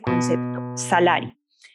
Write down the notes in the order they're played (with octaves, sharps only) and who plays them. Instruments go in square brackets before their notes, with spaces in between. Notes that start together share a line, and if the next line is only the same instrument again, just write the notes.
[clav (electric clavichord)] B2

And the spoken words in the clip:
concepto, salario.